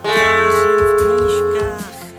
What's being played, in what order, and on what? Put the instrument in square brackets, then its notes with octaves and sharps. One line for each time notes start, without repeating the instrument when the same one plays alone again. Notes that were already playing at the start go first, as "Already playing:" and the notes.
[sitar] G#3 A3